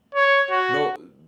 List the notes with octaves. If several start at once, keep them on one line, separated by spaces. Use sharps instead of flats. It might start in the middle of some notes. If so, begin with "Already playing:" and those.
C#5
F#4